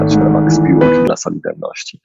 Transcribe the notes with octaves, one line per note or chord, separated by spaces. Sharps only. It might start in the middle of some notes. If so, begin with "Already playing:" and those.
Already playing: G#1 A3
G#2
E3
B3 B4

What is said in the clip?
w ramach zbiórki dla Solidarności.